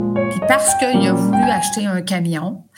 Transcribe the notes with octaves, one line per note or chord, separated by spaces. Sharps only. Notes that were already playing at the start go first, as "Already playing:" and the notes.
Already playing: A#2 F3 G#3
C#5
D#5
G5
A#2 G3 A#3 C#4
G5
G#5